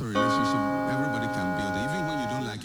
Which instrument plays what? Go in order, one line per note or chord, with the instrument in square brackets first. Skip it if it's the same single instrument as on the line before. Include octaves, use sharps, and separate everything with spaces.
[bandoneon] G#3 [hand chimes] C#4 C5 C#6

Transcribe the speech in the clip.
a relationship, everybody can build it. Even when you don't like